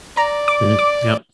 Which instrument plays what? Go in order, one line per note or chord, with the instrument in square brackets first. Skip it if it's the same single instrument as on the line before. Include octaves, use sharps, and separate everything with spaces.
[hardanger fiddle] D5 [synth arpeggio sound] A#5
[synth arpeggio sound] D6
D6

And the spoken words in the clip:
Mhm, ja.